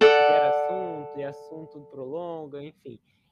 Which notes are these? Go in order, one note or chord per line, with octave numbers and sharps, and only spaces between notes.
A4 D5 F#5